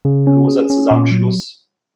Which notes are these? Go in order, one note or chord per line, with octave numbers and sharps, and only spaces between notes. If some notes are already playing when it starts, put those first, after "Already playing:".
C#3
C#4
G#4
C#4
A#2
F#3